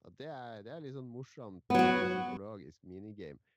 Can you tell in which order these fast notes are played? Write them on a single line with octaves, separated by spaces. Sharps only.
B3 F#3 F#4